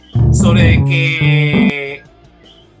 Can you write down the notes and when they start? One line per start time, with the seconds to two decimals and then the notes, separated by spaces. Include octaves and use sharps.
0.15 D2 A#2
0.39 D2 A#2 G3 G#3
0.58 F#1 D#2 G#2 B2
0.76 C#3
1.21 D3
1.53 G3 A3 B3